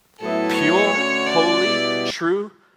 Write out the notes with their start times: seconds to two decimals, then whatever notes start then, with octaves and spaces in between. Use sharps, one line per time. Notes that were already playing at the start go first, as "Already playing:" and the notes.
0.20 A2 F#3 B3 E4 A4
0.56 C#5
0.91 D3 A3 C#4 F#4
1.27 D5
1.62 B2 G3 B3 E4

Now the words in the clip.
pure, holy, true,